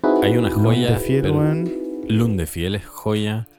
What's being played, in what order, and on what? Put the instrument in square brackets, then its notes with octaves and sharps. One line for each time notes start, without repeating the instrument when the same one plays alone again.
[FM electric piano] C4 D#4 E4 F#4 G#4 B4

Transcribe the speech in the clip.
Hay una joya. de Fiel, pero- weón. Lund de Fiel es joya.